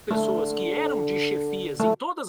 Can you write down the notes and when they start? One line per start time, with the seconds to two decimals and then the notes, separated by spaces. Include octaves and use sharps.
0.10 D3 A3
1.80 A3